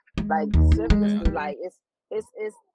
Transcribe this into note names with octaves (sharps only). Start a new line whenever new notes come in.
G#3
D#2
E4
G#3
G3